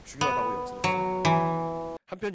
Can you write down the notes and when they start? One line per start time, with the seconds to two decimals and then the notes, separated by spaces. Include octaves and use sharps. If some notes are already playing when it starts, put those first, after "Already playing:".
0.21 B3
0.84 F#3
1.25 E3